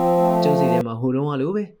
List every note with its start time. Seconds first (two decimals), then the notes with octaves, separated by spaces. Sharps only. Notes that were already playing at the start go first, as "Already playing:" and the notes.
Already playing: F3 C4
0.17 A3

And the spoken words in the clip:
ကျုပ်စီထဲမှာဟိုတုန်းကလိုပဲ